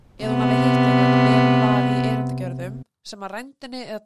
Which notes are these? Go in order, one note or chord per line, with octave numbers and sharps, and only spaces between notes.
C3 B3